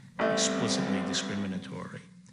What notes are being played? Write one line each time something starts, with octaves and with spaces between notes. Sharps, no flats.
A1 G3 A3 B3 C4